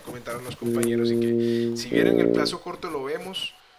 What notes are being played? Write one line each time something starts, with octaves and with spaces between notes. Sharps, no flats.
A#2
A#1